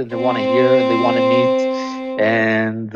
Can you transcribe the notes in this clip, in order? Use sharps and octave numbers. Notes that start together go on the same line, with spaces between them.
C4 C5